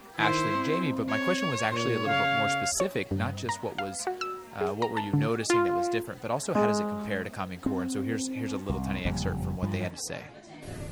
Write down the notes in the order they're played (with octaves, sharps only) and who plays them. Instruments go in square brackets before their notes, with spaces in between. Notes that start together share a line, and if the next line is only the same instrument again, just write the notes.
[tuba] D#3 [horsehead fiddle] E4 C5
[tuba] C4
[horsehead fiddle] C#5
[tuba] A#2 [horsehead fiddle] C#5
[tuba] C#3 [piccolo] F5
[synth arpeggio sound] C#5
G2
A#5
F5
F#4
E6
G#4
A#5
A5
D3
[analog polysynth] F4
[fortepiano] G#3
[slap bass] C4
C2
F#1 F2 A#2 G3
G2 F3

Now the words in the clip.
Ashley and Jamie, but my question was actually a little bit more specific, not just what was. Uh, what were you noticing that was different, but also how does it compare to Common Core? And so here's here's a little tiny excerpt from what they had to say.